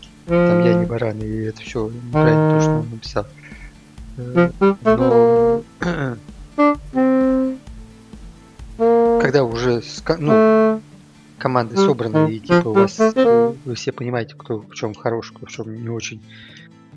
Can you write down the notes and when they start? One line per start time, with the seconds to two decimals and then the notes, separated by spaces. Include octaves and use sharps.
0.30 F3
2.15 D#3
4.36 F3
4.61 G3
4.86 A3
4.99 C4
5.11 A#3
6.59 D4
6.96 C4
8.80 A#3
10.29 A3
11.76 G3
12.14 D#3
12.50 F3
12.76 G3
13.00 A3
13.17 C4
13.25 A#3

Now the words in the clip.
там я не баран, и это все неправильно то, что он написал. Э, но когда уже ну, команды собраны и типа у вас э, вы все понимаете, кто в чем хорош, кто в чем не очень,